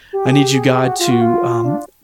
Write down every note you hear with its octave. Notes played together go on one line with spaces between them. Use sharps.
G4
G#4
G4
G#4
G4
F#4
F4
F#4
F4
D4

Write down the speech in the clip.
I need you, God, to um,